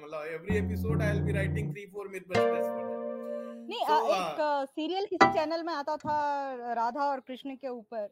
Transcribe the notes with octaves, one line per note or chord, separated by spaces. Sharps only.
F2 F#3
D3 F3
A#3 C5 D5
E4 G4 E5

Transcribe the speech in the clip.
मतलब every episode I will be writing 3 4 myth busters for that नहीं so, एक सीरियल uh, किसी चैनल में आता था राधा और कृष्ण के ऊपर